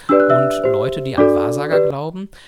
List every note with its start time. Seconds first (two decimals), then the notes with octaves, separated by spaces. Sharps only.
0.09 D4 G4 B4 D5 E6
0.20 F#6
0.30 E5 E6
0.64 G4 C5
1.18 D4 F#4 A4 D5 D6
1.72 G4 B4 D5